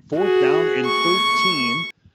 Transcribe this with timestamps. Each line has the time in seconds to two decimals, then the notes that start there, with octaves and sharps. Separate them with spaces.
0.16 F#4 G#4
0.86 C#6